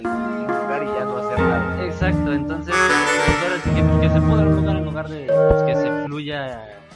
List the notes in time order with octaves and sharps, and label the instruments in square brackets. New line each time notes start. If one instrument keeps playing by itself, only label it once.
[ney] G#3 [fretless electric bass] A#3 [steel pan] F4
[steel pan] F4
[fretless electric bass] F2 F3 [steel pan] C4 A#4 A5
[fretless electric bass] D#2 D#3 F3 [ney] D4
[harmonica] F#3 G#4 D6
D3 B3
D4 A4
D3 A#4
[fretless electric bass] E2 A2 [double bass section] D#3
[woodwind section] D#3 [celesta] C#5
[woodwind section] D4